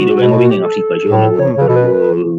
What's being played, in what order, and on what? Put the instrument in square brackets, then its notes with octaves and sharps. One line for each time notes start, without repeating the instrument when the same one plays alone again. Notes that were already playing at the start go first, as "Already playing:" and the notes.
Already playing: [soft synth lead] F#4
[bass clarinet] B2
[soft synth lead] G4
A4
[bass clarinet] A2
[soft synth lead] C#5
C#5
[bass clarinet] C#3 [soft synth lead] B4
[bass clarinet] B2 [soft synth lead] A4
[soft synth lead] B4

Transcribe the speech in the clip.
lidové noviny například, že jo? nebo, hmm. nebo